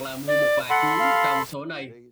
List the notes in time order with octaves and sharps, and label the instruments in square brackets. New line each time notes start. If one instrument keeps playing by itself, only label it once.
[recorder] D5
[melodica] A4 B5 C6 [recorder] F#5
[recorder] F5